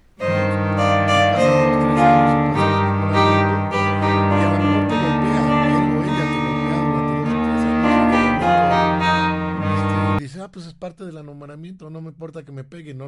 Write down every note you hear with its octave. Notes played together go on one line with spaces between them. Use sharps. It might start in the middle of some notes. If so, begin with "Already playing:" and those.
G2 D#3 C5 D#5
D5 F5
D5 F5
D#2 D3 C5 D#5
F4 G#4
G2 D#3 D#4 G4
D#4 G4
G2 D#3 G4 B4
D#4 G4
D4 F4
D4
D#2 D3 D#4
D4
D#2 D3 D#4
D#2 D#3
D4 F4
G4 B4
F2 D#3 F4 G#4
D#4 G4
D#4
G2 D#3